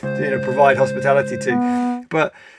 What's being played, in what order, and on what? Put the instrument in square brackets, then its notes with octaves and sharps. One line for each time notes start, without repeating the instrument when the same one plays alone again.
[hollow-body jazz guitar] C#2 [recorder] C5
[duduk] B3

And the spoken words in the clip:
you know provide hospitality to. But